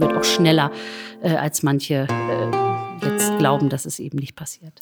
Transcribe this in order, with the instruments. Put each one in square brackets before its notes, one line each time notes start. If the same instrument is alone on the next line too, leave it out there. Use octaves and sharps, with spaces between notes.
[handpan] A3 C4 F4 C5 D5
[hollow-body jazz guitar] A#2
G4
G#3
G#3